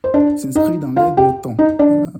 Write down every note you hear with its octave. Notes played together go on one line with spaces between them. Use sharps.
C5
D4 D5
D#4 D#5
F4 F5
G4 G5
D#4 D#5
D4 D5